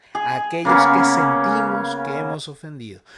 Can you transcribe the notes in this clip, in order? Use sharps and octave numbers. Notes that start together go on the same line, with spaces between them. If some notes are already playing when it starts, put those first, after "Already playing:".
G#4
C#3 A#3 B3 C#4